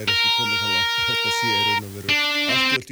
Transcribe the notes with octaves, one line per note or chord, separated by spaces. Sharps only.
A#4
D4
C4